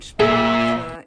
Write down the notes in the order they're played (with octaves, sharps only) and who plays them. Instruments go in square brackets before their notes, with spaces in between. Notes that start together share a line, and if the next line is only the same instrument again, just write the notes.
[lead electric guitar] A#2 [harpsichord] G#4 [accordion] E5